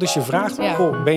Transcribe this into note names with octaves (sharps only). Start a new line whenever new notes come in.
C#5 D#5 F5 G5 G#5
B3 C#4
C#4 D#4 B4 C5 F#5 B5
B4 D#5 C6 F#6
B2 D#3 E3 G#4 C#6 F#6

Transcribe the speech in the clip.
dus je vraagt, goh, ben